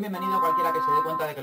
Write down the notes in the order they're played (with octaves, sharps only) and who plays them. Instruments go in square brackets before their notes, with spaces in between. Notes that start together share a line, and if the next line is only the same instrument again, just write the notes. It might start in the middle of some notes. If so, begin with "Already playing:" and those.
[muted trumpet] C4